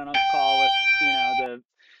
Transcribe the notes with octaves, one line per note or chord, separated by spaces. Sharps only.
G5